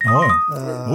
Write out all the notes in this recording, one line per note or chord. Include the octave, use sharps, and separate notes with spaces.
A#6
D#6
C6
A#6
D#6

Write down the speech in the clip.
Ja, ja.